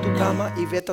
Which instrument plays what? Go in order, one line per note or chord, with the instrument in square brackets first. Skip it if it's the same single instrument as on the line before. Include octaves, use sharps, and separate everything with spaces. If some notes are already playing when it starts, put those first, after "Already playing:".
Already playing: [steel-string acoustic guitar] D#2 D#3 F#3 B3 D#4 [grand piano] G#2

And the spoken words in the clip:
tu cama y vete